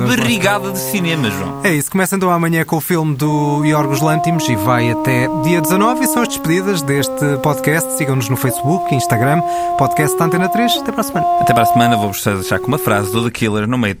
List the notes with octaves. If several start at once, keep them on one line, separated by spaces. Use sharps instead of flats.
C3
C#3
D#4
D#4
F4
D#4
C#4
C4
C4
C#4
F4
F#4
F4
C#4
F4
F#4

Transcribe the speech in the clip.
lá está. barrigada de cinema, João. É isso, começa então amanhã com o filme do Yorgos Lantimos e vai até dia 19 e são as despedidas deste podcast. Sigam-nos no Facebook, Instagram, podcast da Antena 3. Até para a semana. Até para a semana vou-vos deixar com uma frase do The Killer, no meio de